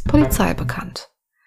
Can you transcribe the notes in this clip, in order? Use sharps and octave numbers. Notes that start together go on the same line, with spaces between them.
C3
B2
C3
D3
B2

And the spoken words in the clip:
Polizei bekannt.